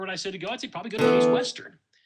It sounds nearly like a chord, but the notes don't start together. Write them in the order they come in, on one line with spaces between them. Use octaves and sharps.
D3 B3 E3